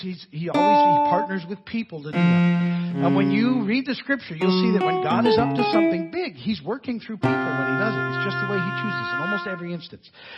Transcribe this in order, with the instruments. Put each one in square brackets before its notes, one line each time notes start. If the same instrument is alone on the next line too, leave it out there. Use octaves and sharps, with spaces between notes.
[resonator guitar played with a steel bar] D4
[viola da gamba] F3
C#3
[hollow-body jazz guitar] F#3
F#4
A#2
A4
C#3
G#4
E4
[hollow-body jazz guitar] C3 G4 [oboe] F4